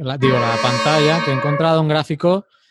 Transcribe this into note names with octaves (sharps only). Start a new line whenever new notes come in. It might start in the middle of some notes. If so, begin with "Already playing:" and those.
A3 D#4 C#5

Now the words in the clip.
digo, la pantalla, que he encontrado un gráfico